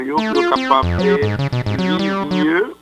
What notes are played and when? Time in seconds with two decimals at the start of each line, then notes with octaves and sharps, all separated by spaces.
0.17 A3
0.35 F4
0.56 C4
0.83 F2
0.99 F#3
1.22 G#2
1.39 C#3
1.53 B2
1.66 G#2
1.78 F#3
1.99 G3
2.31 F#3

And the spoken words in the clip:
yo, yo capable de vivre mieux,